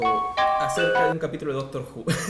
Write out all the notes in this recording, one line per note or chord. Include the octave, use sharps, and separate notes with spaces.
F#5 C#6
D#5 G5 C6 D6 G#6 A#6
G#4 C5 F#6 E7 F#7
F#5 B5 F#6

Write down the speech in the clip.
acerca de un capítulo de Doctor Who.